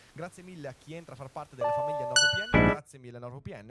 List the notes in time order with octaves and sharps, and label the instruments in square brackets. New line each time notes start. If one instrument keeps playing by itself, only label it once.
[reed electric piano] D5 A5
[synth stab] F#6
[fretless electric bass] A#1 G#2 [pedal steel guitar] G3 D4 E4 [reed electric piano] G#4 D#5